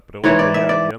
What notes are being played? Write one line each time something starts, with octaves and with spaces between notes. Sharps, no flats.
G#2 E3 C#5
D5
E5
D5